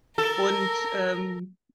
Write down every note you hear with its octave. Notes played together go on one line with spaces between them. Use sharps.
A4 A#4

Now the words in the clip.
und ähm,